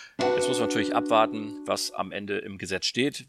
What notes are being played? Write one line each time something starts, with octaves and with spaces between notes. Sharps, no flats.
D4 E4 F#4 B4 F#5 A5